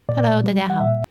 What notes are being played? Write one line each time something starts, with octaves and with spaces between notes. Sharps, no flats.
A#2 D5
G3
F#5
A#2 E5